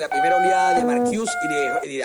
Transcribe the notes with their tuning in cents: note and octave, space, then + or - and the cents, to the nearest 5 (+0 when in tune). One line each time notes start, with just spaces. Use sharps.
F#5 +40
B3 -25
F5 +25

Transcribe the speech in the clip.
la primera oleada de Marcuse y de, de